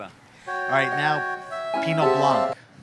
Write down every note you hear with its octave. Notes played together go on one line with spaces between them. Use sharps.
F#4 C#5 G5
D#5 F#5
E5
C#4 E4 G#5
C4 G4 G#4 E5 F#5 A5
C#5 D5 F5